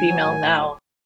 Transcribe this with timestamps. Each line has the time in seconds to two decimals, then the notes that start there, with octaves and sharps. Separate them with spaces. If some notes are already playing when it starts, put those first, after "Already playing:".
Already playing: G#5
0.09 F#3
0.24 A2
0.40 A2
0.56 F#3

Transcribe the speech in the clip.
female now